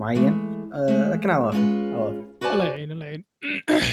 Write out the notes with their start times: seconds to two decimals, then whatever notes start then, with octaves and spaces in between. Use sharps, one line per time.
0.15 E3 G#3 A3
0.88 G#3 A3
1.52 G#3 C#4 F4 B4
2.41 F#4 B4 C5 D5 G#5 A5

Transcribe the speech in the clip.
معين. آه لكن عوافي عوافي الله يعين الله يعين.